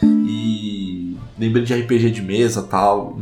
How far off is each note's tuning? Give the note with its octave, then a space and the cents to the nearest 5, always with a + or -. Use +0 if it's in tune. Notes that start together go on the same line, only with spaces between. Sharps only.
A3 +0 D4 +0